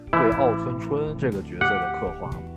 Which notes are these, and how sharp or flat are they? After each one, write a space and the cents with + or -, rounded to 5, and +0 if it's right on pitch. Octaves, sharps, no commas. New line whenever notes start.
E3 +35 E4 +0
G4 +0 F#5 -10